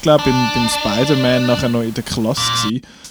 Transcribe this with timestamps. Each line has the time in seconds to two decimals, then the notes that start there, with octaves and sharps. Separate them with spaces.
0.19 D4
2.37 A#2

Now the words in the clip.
glaube ich, beim, beim Spider-Man nachher noch in der Klasse. Gewesen.